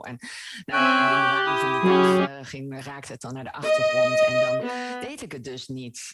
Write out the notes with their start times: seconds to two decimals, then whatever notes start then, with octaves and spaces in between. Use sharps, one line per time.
0.72 C4 C#4 E5 G5 G#5 F#6
1.10 G4
1.47 E4 D#6
1.83 F#3 C#4 G4 G#4
3.64 D#5
4.64 B3